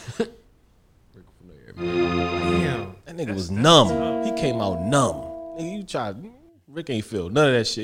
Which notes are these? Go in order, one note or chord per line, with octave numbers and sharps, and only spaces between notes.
F2 F4 D#6
A#3 E4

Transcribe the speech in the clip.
Ric Flair, man, with the white hair. Damn. That nigga was That's- that's numb. tough. He came out numb. Nigga, you tried. Ric ain't feel none of that shit.